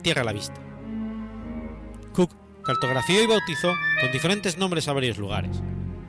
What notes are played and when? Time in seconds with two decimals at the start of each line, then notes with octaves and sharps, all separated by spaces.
0.21 C#3
0.78 A3
1.41 D#2
2.64 E6
2.81 A#5
3.11 B5
3.33 G#6
3.50 A6
3.66 D6
3.80 A6
3.96 D#5
5.30 F#1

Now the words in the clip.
tierra a la vista. Cook cartografió y bautizó con diferentes nombres a varios lugares.